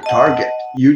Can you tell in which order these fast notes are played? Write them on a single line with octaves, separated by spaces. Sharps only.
A5 D#5 F#5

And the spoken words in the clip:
target, you